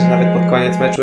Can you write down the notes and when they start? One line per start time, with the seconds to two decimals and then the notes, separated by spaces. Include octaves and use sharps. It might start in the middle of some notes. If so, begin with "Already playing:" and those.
Already playing: F3 G#3
0.61 F3 G#3